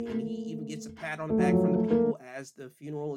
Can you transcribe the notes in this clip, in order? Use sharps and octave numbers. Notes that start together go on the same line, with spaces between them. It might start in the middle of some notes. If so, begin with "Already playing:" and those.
Already playing: A#3
A3
A3
F#3
F3
F#3
A3
A#3